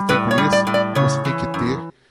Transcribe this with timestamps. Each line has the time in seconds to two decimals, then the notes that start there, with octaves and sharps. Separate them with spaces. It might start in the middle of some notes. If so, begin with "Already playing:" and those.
Already playing: G3
0.09 A2 B4
0.31 C#5
0.38 G3
0.53 D5
0.67 A2
0.74 D5
0.95 C#3 C#5
1.25 E3
1.54 F#2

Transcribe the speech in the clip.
tem com isso, você tem que ter